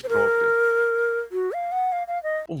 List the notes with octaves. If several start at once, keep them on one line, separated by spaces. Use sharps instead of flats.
C5
A#4
F#4
F5
F#5
F5
F5
D#5